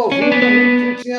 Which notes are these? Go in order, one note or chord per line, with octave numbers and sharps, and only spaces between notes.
C#4
D4
B3
B3